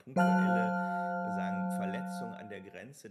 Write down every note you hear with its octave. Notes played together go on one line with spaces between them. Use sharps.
F#3 C5 F5 A5 F6 F#6